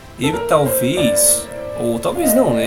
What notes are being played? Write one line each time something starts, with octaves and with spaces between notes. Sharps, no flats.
A4
A#4
C5
D5
F5
D#5
D5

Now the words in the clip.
Ele talvez, ou talvez não, né?